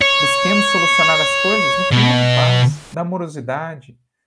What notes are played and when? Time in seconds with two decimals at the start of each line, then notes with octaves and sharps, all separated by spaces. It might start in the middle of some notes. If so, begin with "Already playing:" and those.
0.02 C#5
1.92 B2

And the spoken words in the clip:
Busquemos solucionar as coisas no clima da paz, da amorosidade,